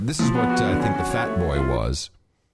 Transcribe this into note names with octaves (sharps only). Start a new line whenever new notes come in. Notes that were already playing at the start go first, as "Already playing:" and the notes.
F3
B3
F#4
D3
C#4
F#4
C#5
A3
A3
F4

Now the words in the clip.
This is what I think the Fat Boy was.